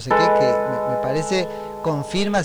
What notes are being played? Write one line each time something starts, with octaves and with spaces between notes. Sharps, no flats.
G#3 A4 B4